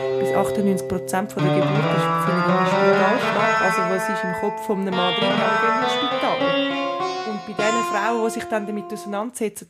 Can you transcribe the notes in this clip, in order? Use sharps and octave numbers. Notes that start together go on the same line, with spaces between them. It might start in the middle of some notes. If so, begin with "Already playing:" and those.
Already playing: C3
D3
C#3
D3
D#3
E3
F3
F#3
F#3
G3
G#3
A#3
A3
G#3
A3
A#3
G3
G#3
A3
B3
C4
C#4
F4
F#4
F4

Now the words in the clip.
bis 98 Prozent der Geburten findet in einem Spital statt. Also was ist im Kopf von einem Mann drin? Ja, wir gehen ins Spital. Und bei den Frauen, die sich dann damit auseinandersetzen,